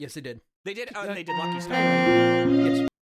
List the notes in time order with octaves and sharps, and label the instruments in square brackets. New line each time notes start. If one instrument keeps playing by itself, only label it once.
[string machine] F3 [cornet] A#5
[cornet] A#3 [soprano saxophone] C4
[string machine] A#2 [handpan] F4
[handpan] C#4 [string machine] D#5 F5